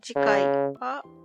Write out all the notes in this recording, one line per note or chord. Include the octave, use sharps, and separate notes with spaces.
C#3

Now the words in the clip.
次回は、